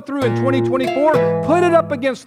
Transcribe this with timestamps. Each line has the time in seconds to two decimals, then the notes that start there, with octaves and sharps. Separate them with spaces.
0.22 A#2
0.84 E4 F5
1.14 G#2 E3 B4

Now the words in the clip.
through in 2024, put it up against